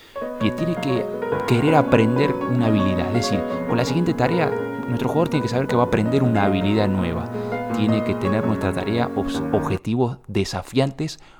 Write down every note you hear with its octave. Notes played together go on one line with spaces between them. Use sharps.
C#5
B3 D#5
B2 C#5
B2 D#5
F#3 F5
C#5
G#3 D#5
B3
A#4
C#2 B4
B2
C#4 B4
B2 C#5
B4
B2
B4
F#3
C#4 C#5
B2
D#5
B2 C#5
D#5
F#3
G#3 F5
C#5
B3 D#5
F2 C#5
C#3 A#4
B3 G#4
A#2
A#2 B4
A#4
G#3 G#4
A#4
C#4
B2
B2
A#3
B3 B4
F#2
F#2 B4
F3
C#4 D#5
G#2
F5
G#2 D#5
F#3
B3
A#2
A#2
G#3
B3 F5
A#2
A#2 D#5
G#3
G#3 C#5
F#2
F#2
C#3
A#3
C#4
D#2
D#3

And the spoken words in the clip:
Bien, tiene que querer aprender una habilidad. Es decir, con la siguiente tarea, nuestro jugador tiene que saber que va a aprender una habilidad nueva. Tiene que tener nuestra tarea objetivos desafiantes